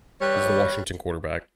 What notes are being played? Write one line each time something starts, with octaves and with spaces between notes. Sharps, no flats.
G3 B4 C#5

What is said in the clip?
He's the Oh. Washington quarterback.